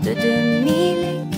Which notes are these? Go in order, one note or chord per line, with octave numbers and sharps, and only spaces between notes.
D5
C5